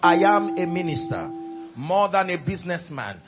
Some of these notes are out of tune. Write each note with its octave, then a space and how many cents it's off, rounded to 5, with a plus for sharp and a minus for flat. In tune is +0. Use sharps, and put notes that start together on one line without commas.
E4 +10 G5 +0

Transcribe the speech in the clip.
I am a minister more than a businessman,